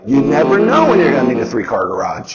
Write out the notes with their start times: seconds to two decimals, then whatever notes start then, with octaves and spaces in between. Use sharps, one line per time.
0.11 A2 F3 A3
0.27 A#2
0.42 C3
0.58 A#2
0.66 G2
0.73 A2
0.88 A#2
1.03 A#2
1.13 D3
1.18 C3
1.34 A#2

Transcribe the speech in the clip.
You never know when you're going to need a three car garage.